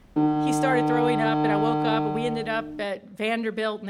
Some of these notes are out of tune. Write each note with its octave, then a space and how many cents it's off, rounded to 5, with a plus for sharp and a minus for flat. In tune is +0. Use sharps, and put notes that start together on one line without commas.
D#3 -45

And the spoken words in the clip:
he started throwing up, and I woke up, and we ended up at Vanderbilt, and